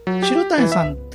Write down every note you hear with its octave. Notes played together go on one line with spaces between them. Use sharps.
F#3
G4
E3
E5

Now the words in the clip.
白谷さん